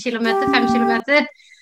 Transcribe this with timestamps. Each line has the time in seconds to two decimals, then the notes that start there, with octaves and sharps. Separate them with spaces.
0.25 G4
0.47 C#4
0.69 A#3